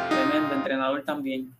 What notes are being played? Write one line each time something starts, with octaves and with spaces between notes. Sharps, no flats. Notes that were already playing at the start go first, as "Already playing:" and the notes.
Already playing: F2 C3 F3 A3 C4 F4 G4
D#4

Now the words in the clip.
Tremendo entrenador también.